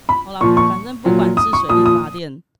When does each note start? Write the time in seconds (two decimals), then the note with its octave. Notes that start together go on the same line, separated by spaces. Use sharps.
0.09 B5
0.41 A#2 F3 C#6
0.57 C#6
1.05 A#2 F#3
1.37 D#6
1.53 C#6
1.69 A#2 F3 D#6
1.86 D#6